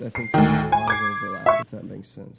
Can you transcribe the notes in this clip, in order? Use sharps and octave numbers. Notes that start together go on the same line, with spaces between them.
C7
D2 D#3
G#5
D6 G#6 C7
E5 C#6